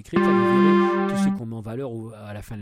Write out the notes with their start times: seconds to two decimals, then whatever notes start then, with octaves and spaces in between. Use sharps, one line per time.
0.16 G3 F4